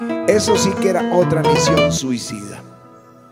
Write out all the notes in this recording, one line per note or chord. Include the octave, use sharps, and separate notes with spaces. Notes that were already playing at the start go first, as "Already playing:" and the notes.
Already playing: A#3
E4
F#2
A#4
A#3 B4
A#3
A#3
D3
E2 A#4
B4
E2 C#5
D5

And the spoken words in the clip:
Eso sí que era otra misión suicida.